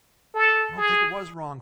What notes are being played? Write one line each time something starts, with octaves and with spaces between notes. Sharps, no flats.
A4
G#4